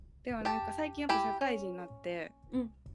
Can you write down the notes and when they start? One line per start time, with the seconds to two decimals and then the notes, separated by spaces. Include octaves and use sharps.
0.45 G4 A5
1.09 E4 G4 G#5
1.41 C#4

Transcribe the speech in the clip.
でもなんか最近やっぱ社会人になってうん。